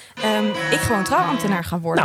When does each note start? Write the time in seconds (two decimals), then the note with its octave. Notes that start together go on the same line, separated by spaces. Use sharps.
0.17 A#3 B4 C5
0.54 D#3 F#3 E4
1.17 E3 C#4